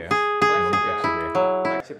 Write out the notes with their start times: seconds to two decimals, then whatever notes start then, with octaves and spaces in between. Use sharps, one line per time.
0.11 G#4
0.42 G#4
0.73 G#4
1.04 E4
1.35 F#3
1.65 E4